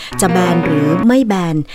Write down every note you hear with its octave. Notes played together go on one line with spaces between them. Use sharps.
B2
A#3
F#3
B3
B2 C#4
D#4
F#3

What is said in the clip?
จะแบนหรือไม่แบน